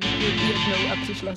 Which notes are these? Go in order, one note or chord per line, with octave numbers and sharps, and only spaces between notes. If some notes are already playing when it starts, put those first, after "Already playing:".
A#1 G#2 D3 F3 A3 C#4
C#3
D3
D3
C3